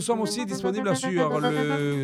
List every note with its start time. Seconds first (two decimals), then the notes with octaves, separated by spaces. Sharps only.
0.12 G3
0.24 G#3 D#4
0.38 D4
0.50 G3 C4
0.63 B3
0.77 C4
0.90 C4
1.03 C4
1.17 A3 C4
1.30 G#3 B3
1.43 G#3 B3
1.56 A3 C4
1.69 C#4 D4